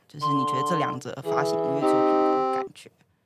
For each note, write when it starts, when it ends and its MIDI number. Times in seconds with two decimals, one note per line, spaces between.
0.21 0.96 50
0.21 0.91 84
1.25 1.78 52
1.25 1.78 68
1.81 2.61 60
1.81 2.35 63
1.81 2.64 67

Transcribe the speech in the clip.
就是你觉得这两者发行音乐作品的感觉？